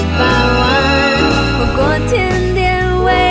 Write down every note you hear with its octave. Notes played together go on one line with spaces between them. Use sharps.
D#2 G#5 E6 F6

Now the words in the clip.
八碗火锅甜点，为